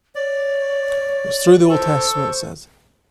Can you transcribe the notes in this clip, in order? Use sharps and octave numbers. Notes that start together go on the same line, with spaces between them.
C#5 D5
A4 C5 C#6
C5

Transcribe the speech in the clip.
It was through the Old Testament, says,